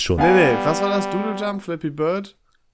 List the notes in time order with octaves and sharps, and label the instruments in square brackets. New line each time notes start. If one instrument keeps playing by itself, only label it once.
[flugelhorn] G3 [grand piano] B3 F5 G#5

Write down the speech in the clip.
schon. Nee, nee, was war das? Doodle Jump, Flappy Bird?